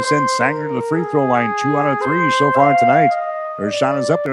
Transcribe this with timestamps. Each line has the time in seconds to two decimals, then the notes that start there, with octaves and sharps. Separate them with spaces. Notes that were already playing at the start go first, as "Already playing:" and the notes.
Already playing: C5
0.39 A#4
0.93 G#4
2.01 C5
2.56 F5
3.10 D#5
3.64 D5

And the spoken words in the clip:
to send Sanger to the free throw line. Two out of three so far tonight. Her shot is up there,